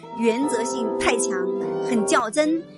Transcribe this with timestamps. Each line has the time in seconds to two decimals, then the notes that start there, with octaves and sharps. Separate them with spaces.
0.03 A#4
0.42 C3 B3 A4
0.81 E4
1.60 D#3 F4 G4 A#4
1.95 C#5 D#5 G5